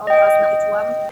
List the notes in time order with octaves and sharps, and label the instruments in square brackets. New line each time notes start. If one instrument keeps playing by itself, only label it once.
[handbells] D#5 G5